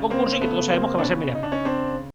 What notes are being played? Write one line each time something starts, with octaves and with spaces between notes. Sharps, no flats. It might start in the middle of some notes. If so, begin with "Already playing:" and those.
Already playing: C#3
A#3 C4
A3 B3
A#3 C4
D4
B3 C#4
D#4
D4
C#4 D#4
C4 D4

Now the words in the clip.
concurso y que todos sabemos que va a ser MediaPro.